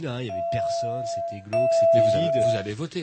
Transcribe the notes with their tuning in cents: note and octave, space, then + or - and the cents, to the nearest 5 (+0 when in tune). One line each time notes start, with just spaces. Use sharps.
E5 +45
E5 +10